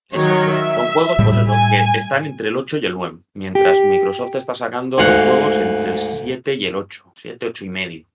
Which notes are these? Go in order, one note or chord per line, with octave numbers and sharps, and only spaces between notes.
D#3 F#3 C#5
E5
A2 G3
G#5
G4
D2 G#2 F5 F#5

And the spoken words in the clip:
Exacto. Son juegos, pues eso, que están entre el 8 y el 9, mientras Microsoft está sacando los juegos entre el 7 y el 8, 7, 8 y medio.